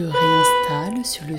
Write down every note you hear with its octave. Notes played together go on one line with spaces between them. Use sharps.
B4